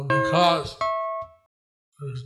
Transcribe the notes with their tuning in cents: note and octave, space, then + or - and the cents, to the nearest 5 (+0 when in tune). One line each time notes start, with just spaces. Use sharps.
E4 -25 C5 +40
E5 -10 C#6 -25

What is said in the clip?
because this